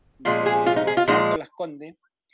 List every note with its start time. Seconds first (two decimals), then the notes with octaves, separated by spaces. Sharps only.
0.25 A#2 F3 G#3 F4
0.46 G#4
0.66 F4
0.76 D#4
0.87 G#4
0.97 F4
1.08 A#2 F3 G#3 D#4